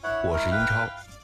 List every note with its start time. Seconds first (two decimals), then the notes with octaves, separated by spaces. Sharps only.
0.03 E4 C#5 F#5
0.33 G#3 A#4
0.51 B4 F5 G5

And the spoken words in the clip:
我是英超。